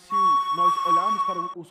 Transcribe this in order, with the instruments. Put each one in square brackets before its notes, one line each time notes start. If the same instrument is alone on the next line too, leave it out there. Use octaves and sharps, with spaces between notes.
[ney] C#6